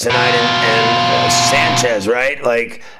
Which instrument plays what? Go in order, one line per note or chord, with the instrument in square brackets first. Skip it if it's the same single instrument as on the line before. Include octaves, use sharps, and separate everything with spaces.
[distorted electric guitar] B2 F4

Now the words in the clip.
tonight and, and uh, Sanchez, right? Like,